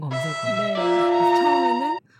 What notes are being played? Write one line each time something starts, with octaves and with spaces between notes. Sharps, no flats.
E5
F4 D5 E5
A#5